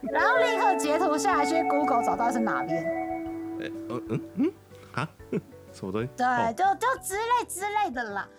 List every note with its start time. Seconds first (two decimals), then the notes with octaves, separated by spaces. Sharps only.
0.07 C#4 A4 C#5 E5
0.20 C#5
0.27 F#5
0.33 E5
0.46 A5
1.25 A5
1.38 F#5
1.51 F#5
1.64 F#5
1.82 F#5
1.99 A5
2.12 A5
2.17 E4 C#5 F#5
2.34 C#5
2.51 F#5
2.69 E5
2.82 E5
2.94 F#5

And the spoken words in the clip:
然后立刻截图下来去 Google 找到是哪边。哎，嗯嗯嗯，啊，什么东西？对，哦就就之类之类的啦。